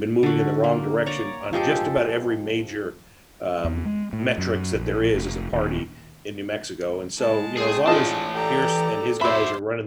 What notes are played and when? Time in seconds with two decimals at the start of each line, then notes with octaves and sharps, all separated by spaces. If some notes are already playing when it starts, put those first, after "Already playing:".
0.23 D3 F#4
0.64 A#3
1.06 C#5 D5 A#5
1.53 F3 G#3 G4 A4
3.64 E2
3.85 G#3
4.13 A2
4.38 F#2
4.75 A#1
5.14 F1
5.53 D#1
7.18 G#3 A5
7.57 A3 C4 G#4
7.87 E3 D4 F4 G#4 D#5 A5
8.34 G4 A4 D5 A#5
9.21 F#4 C5 E5 B5 C6 D6 E6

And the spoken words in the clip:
been moving in the wrong direction on just about every major um, metrics that there is as a party in New Mexico. And so, you know, as long as Pearce and his guys are running